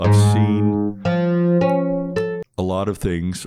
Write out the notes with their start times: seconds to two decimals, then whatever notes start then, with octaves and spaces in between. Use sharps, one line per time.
0.04 G#2
1.05 F3
1.61 C#4
2.16 A4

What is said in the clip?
I've seen a lot of things.